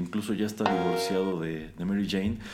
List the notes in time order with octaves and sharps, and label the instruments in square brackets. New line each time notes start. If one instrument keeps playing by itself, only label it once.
[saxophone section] F#2 F5 [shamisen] F#3 [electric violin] A#4